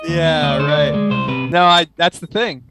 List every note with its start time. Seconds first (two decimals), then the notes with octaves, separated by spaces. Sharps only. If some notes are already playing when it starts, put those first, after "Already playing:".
Already playing: D#5
0.09 D#2
0.26 B3
0.42 D2 D#5
0.51 D5
0.59 D3 C5
0.68 D5
0.77 D2
0.94 G#3
1.11 C2 C5
1.28 C3 B4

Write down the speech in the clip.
Yeah, right. No, I that's the thing.